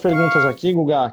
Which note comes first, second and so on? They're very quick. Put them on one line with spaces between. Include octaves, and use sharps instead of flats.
F5 C#6 F6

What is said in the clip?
perguntas aqui, Guga,